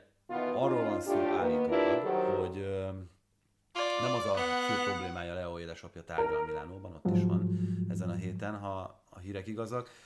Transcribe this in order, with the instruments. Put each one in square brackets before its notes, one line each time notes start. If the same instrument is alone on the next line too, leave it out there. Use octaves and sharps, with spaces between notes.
[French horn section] B2 D#3 E3 B3 F4
C4 C#4 D#4 F4
A2 D4 F4 G4
D#3 A#3 B3
D4 E4 F4 G4 A#4 B4
D#3 F#3 F#4 G4 A4 C5
[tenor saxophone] F4 [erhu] D5
[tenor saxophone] B3 [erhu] F#5
[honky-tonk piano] A#4
[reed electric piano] G#2 F3 F#3 G#3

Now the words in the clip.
Arról van szó állítólag, hogy nem az a fő problémája Leo édesapja tárgyal Milánóban, ott is van ezen a héten, ha a hírek igazak.